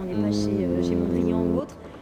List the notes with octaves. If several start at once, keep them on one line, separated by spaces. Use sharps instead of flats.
G#2
F2
F2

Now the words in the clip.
on n'est mm. pas chez, chez Mondrian ou autre.